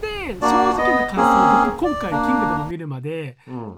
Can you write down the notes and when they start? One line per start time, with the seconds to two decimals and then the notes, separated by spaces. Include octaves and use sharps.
0.42 A#3 D4 F#4 D5
0.78 B3 D#5
1.17 A#3 C4 C#4 G#4
1.84 D5
2.11 A#3 D4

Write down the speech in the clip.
ジで正直な感想僕今回「キングダム」見るまでうん。